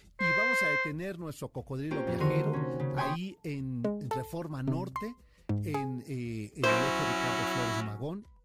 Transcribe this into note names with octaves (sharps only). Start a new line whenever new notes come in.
C5
A#3 C4 C#4 F4 G4 G5
F2
D3 D#3 F#4 A#4 C6 D#7
C3 C#4
C#3
C#5 G5 G#5 B5 C6 D#6
G#3
A4
C3
C6
G#2
G#4
F#3 C#4 E4 C5